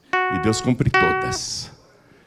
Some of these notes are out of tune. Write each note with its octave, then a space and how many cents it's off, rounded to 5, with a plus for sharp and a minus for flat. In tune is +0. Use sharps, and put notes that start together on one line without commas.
F#4 -5
F#4 +30